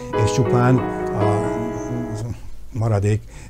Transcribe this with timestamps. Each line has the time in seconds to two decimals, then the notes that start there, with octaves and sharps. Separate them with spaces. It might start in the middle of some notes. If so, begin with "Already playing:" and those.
Already playing: B3
0.13 G#2 G#4 B4
0.45 F#3 F#4
0.78 G#1 F#4
1.00 F#4
1.11 F#3
1.21 E4 G#4
1.43 B1
1.75 B1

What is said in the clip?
és csupán a maradék